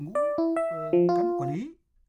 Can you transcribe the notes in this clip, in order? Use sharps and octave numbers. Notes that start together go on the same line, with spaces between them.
D5
E4
E5
F3
F4